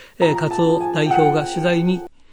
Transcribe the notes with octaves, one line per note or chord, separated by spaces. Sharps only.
F3 A#5
A5
F3
G#5
G5
F3 F#5
F3